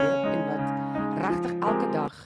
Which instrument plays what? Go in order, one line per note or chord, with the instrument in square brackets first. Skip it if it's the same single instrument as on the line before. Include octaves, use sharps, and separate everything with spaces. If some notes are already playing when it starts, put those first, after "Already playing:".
Already playing: [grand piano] C#3 [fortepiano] C#4
[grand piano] G#3 D#4
C#3
G#3 D#4
F3
G#3 C4 G4 A#4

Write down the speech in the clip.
loop en wat regtig elke dag